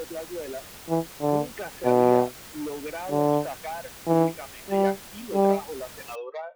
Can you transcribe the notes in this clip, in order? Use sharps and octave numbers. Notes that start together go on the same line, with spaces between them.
E3
D3
B2
D3
E3
G3
G3